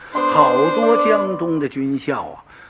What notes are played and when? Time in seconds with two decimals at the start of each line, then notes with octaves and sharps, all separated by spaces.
0.15 B3 D4 C5 C6
0.82 D5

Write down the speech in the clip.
好多江东的军校啊，